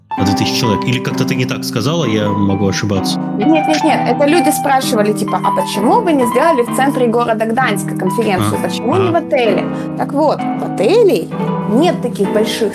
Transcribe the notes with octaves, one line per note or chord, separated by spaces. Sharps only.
A5
B2 G3 C4 G5
B5
C3 F#3 C4
E2 D#3 A3 C4 C6
B5
G5
D#3 F#3 C4 D#4 F#5
F#5
G5
F#5
A5
C3 E3 B3 D#4 G5
G5
D#3 G3 D#4
C6
B5
A5
F#2 E3 B3 D#4
B5
C6
B5
D#3 A3 D#4 C6
D#3 G3 D#4
B5
A2 F#3 B3 A5
F#2 D#3 A3 C4 D#4
D#3 A3 C4 D#4 F#5
F#2 E3 G3 B4
A4
B4
F#2 F#3 B3 D#4 A4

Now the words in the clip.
на 2000 человек? Или как-то ты не так сказала, я могу ошибаться? Нет, нет, нет. Это люди спрашивали, типа, а почему вы не сделали в центре города Гданьска конференцию? А, почему а. не в отеле? Так вот, в отеле нет таких больших.